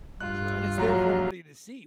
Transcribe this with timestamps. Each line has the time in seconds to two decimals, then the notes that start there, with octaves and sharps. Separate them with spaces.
0.20 G2 F4 F#6
0.78 A#1 F#3 A#5